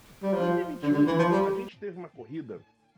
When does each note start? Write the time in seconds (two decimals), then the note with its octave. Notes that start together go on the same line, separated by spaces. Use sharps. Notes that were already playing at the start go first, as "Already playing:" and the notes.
0.22 G3
0.34 F3
0.83 D3
0.94 D3
1.07 E3
1.18 F3
1.31 G3